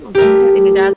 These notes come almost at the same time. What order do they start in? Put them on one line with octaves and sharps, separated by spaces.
G4 A#4 A3